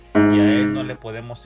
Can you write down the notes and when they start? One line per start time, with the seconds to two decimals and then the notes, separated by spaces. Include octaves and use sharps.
0.15 G#2